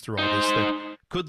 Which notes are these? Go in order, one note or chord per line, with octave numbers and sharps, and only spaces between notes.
D#4 C5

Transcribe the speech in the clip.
through all this that could